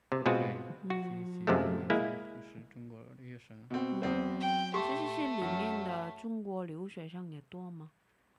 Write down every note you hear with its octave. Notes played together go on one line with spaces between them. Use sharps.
C3
B2 G#3 C4 F4 F#4
F#4
F#2 C3 F3 G#3 A3
G#3 A#3 E4
B2 C4
E2 C4 C5
G5
A3 G4 C6 C#6
F#2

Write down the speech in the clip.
对 C 也在服侍中国留学生。嗯，C C C 里面的中国留学生也多吗？